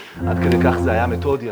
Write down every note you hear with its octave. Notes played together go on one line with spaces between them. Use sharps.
F2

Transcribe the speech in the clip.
עד כדי כך זה היה מתודי.